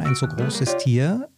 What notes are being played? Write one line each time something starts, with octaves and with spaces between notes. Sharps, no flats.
F#4 E6 D7
D#2 F#6
G3 A3 B3
G3 A#3
F4 G4 C#5 D5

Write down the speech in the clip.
ein so großes Tier